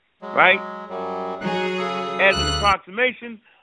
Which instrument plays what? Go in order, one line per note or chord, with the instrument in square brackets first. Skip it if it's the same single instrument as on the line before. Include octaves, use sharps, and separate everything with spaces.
[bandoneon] F#3 G#3
F#2 F#3 G3
[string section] F#3 G#4 [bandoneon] D#4 F#6
[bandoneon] C#3 A4 D#6
[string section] D2 F#6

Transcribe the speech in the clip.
right? As an approximation